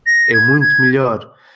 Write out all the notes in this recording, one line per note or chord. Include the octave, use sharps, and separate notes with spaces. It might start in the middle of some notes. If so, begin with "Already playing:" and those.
A#6
G#6
G#6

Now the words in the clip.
é muito melhor